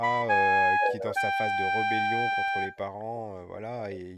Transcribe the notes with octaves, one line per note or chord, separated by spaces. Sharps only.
B5
G#5
G5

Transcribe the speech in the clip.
euh, qui est dans sa phase de rébellion contre les parents, euh, voilà, et il